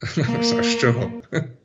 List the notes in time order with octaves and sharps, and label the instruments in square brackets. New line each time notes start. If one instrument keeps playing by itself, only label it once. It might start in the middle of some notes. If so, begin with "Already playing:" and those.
[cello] A#3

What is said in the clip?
A z čoho?